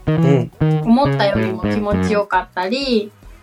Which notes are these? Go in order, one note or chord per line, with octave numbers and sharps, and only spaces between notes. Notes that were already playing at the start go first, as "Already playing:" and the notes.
D#3
E3
D#3
C#3
A2
G#2
F#2